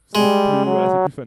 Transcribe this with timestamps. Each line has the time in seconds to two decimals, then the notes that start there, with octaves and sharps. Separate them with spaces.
0.15 G3 G#3
0.65 F#3